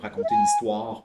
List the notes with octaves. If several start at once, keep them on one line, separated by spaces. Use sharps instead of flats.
A#4
E5
G#5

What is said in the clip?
raconter une histoire,